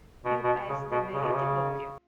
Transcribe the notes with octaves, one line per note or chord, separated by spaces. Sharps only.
B2
B2
C#3
B2
C#3
B2
C#3